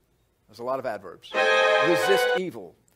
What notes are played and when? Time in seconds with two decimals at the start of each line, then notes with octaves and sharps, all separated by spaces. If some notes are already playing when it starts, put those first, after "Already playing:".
1.34 A4 C5 D#5 G5 G#5
2.01 B4 F#5